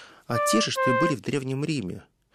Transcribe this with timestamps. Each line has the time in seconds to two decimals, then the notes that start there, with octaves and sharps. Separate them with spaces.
0.32 D5
0.77 C5